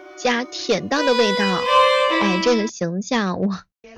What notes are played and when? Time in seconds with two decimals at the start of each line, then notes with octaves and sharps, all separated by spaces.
0.96 B4
1.63 C5 D5
2.10 E4